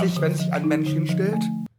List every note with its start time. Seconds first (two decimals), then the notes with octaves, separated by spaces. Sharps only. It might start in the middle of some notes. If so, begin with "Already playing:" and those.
Already playing: F3
0.16 D3
0.39 F3
0.64 D#4
0.87 D3
1.09 F3
1.33 A3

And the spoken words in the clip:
sich, wenn sich ein Mensch hinstellt